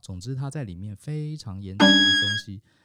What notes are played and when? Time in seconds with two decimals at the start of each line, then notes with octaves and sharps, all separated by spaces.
1.80 G3 C#4 D4 G#6